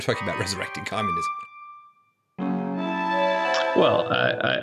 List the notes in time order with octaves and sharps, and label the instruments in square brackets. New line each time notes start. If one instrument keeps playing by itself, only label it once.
[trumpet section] D5 G5 A#5 B5 C#6 D#6
G4 C#5 G5 C6
D6
[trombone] C#3 [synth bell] F#3 A#3 C#4
[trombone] E4 [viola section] A5
[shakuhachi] C#5
[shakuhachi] C5 [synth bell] F#5
[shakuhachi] B4
[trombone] A2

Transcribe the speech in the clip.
talking about resurrecting communism well, I,